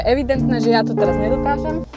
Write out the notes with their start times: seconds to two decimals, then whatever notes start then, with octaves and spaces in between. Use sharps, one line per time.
0.35 D3 A#3
0.97 D4 G#4 C5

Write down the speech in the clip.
evidentné, že ja to teraz nedokážem,